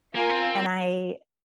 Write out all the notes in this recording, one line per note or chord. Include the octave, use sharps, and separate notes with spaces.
A#3 F4 A#4 F5 G#5
C4